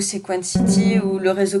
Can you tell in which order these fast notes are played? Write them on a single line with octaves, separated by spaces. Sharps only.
F#3 B3 A#3 G3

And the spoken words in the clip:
Sequence City ou le réseau